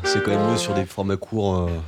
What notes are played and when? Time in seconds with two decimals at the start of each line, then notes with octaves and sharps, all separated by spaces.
0.02 A#2 D4 G4
0.27 F3 G#3 F4 A4
0.68 D#3 C5 F5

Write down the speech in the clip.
C'est quand même mieux sur des formats courts euh,